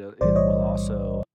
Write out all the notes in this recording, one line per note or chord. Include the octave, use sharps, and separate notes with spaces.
B1 A2 E3 G3 C5 D5
C#5 D#5